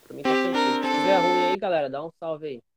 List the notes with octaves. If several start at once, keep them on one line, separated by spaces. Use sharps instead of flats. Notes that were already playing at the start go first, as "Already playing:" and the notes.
C4 G4
D4 A#4
C4 A4
D4
C4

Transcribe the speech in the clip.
Para mim tá tranquilo. Se tiver ruim aí, galera, dá um salve aí.